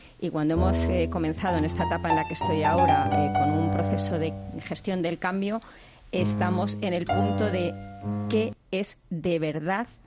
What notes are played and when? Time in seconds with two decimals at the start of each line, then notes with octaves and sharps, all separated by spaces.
0.54 E2
1.48 F2 A5
1.79 A#5
2.10 A5
2.41 G2 A#5
2.65 A5
2.73 F#2
2.78 G#5
2.88 G5
3.04 G2
3.12 F#5
3.35 G2 F#5
6.15 G#2
7.09 G2 F5
8.03 G#2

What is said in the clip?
y cuando hemos eh, comenzado en esta etapa en la que estoy ahora con un proceso de gestión del cambio, estamos en el punto de qué es de verdad